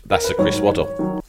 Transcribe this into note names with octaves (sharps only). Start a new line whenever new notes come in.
A#4
B4
G#2 D#3 F#3 C#5
D#3 F#3